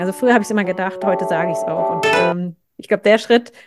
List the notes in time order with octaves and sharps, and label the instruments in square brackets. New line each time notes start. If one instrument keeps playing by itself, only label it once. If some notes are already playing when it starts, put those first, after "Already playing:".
Already playing: [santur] D4 F#4
F#4 C#5
F#3
A3 D4 G4
F#3
A3 D4 G4
[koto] A4
[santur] C#4 [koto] B4